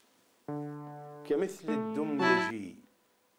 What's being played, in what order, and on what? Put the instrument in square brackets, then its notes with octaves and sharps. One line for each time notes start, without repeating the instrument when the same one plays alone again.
[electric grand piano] D3
A3
[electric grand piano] F#3 F#4 [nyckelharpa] E4 A5